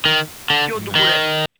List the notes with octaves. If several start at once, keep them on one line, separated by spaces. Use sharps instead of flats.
D#3
D3
D#3